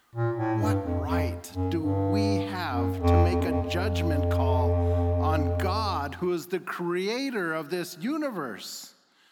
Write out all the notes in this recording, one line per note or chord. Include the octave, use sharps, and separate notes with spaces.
A#2
A2
G2
F2
F2
F#2
G2
F#2
F2
F2
F#2
F2
F2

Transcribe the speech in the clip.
What right do we have to make a judgment call on God, who is the creator of this universe?